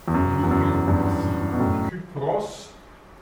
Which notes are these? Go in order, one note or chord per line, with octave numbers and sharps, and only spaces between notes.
E2
F#2
E2
F#2
E2 G2
B2
F#2 A2